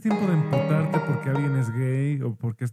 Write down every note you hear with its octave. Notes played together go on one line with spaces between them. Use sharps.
D#3 G3 G#4
C#4
A#4
A#4